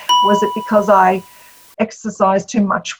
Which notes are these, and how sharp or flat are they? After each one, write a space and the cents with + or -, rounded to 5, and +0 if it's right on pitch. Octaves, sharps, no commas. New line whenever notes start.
B5 -5